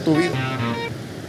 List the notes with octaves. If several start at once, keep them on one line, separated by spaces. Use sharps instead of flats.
F#4
C3
A#2
A#4